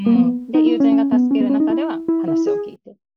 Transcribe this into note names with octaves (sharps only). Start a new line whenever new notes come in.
A#3
B3
D#4
E4
C#4
C#4
B3
C#4
B3
C#4
D#4
E4
E4
E4
G#4